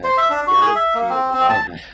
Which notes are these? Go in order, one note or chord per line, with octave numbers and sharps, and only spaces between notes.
C5
E5
D4
F#4
G#4
E5
A#3
C4
C4
A5